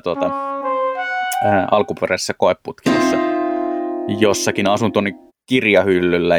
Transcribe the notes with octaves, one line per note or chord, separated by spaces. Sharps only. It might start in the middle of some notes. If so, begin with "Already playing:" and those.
C#4
C5
F#5
G5
C4 D#4 F4 E5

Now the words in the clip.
tota, ää, alkuperäisessä koeputkilossa jossakin asuntoni kirjahyllyllä